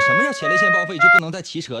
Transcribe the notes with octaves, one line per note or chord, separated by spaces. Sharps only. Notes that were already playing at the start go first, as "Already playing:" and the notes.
Already playing: C#5
D#5
F5